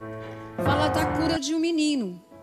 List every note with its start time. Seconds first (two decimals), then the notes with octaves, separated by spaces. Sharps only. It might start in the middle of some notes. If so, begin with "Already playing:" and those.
Already playing: A2 A3
0.58 F3
0.66 E2 E3
0.95 D2 D3